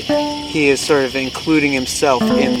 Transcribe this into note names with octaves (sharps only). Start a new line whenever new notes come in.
D4
A3
B3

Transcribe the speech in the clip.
he is sort of including himself in